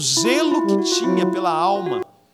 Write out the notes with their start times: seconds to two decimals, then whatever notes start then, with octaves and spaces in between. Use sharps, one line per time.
0.17 E4
0.25 F4
0.52 E4
0.65 G3
0.78 F#4
0.92 F4
1.04 F#3 E4
1.17 F4
1.75 F4
1.86 F#4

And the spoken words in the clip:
zelo que tinha pela alma